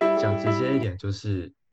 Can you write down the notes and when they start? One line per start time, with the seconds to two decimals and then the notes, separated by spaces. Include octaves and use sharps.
0.01 G3 E4 E5
0.17 G3
0.31 G3
0.46 G3 E4 E5